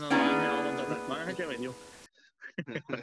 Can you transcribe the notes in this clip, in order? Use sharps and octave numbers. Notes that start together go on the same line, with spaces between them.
A#3 B3 C#4 D4 E4 G#4